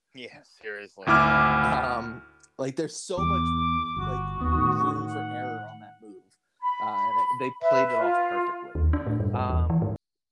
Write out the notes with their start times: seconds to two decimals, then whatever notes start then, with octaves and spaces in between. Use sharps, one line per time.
1.06 G#1 D2 E4 D6 F6
3.17 E2 D6
3.97 G1 F#4
4.40 D#2 B3 D#6
4.55 A2 D#3
5.05 F#5
6.60 B5
7.61 B4 E5
7.98 F4
8.75 D#2
8.93 D4
9.06 A2
9.20 G2
9.34 G2
9.50 E2
9.70 E3
9.82 G#2